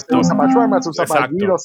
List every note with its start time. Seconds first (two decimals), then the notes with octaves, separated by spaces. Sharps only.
0.11 C4
0.21 F3
0.31 G#3
0.41 C4